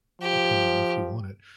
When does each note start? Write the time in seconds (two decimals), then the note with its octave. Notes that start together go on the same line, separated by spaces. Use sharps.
0.21 F3 G4